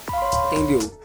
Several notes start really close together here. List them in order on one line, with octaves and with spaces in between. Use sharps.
B5 F5 C6 C#5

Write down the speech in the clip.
Entendeu?